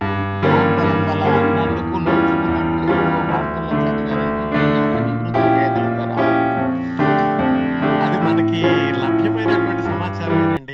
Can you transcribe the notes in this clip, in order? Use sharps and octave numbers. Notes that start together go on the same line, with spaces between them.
G2
D3 G3 A#3 C#4
G2
D3 G3 A#3 C#4
E2
E3 G3 C#4 F4
E2
E3 G3 C#4 F4
D2
D3 A3 D4
D2
D3 A3 D4
A#2
F3 C#4 E4 G4
A#2
F3 C#4 E4 G4
F2
D3 A3 D4 G4
F2
D3 A3 D4 G4
A2
F3 C#4 F4
A2
F3 C#4 F4
G2
E3 G3